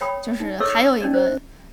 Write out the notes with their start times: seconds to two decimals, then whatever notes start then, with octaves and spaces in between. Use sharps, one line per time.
0.01 C#5 G5 B5 D#6
0.40 D#4
0.60 A4 C#5 D#5 C#6 E6
1.01 C#4 D#4 D5 D#5
1.14 C5